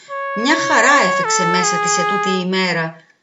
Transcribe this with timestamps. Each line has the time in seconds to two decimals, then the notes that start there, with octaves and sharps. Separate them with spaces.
0.10 C#5
0.49 C#5
1.25 A4
1.63 G#4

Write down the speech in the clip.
Μια χαρά έφεξε μέσα της ετούτη η ημέρα,